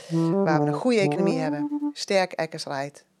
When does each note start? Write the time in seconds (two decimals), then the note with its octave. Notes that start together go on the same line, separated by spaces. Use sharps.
0.10 E3
0.33 G3
0.47 E3
0.55 D3
1.01 D3
1.16 G3
1.31 C4
1.47 D4
1.57 D4
1.70 D4
1.81 D4